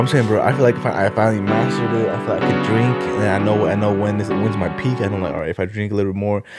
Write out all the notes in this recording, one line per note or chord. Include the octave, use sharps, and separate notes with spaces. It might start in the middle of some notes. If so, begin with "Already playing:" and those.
Already playing: D3 G3 B3 F#4 A4
D3 F#3 B3
D3 G3 B3 E4 G4
C#3 F#3 B3 D4 F#4
E3 G3 D4 F#4
D3 G3 C#4 F#4